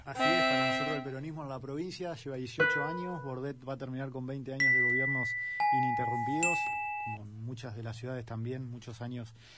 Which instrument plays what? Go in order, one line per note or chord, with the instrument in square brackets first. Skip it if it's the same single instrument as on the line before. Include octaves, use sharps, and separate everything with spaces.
[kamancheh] C4 E5
[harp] B4
[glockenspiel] B6
G#5
E7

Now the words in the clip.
Así es, para nosotros el peronismo en la provincia lleva 18 años, Bordet va a terminar con 20 años de gobiernos ininterrumpidos, como en muchas de las ciudades también, muchos años,